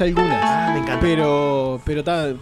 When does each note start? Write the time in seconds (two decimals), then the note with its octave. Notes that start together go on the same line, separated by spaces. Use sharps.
0.16 A4 A5
0.30 G#5
0.42 A3
0.67 E4
0.93 A3
1.19 A4